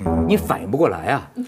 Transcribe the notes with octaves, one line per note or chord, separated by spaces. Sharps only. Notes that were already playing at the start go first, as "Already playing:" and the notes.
E2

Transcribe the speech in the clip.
你反应不过来啊。